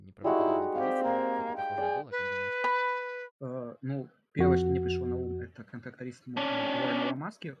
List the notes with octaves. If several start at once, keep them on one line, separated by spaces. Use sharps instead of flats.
G3 G#3 E4 F#4
D#4
C4 G4 F5
A#3
G5
G#4 D5
B4
B5
F2 F#4
C#4 D4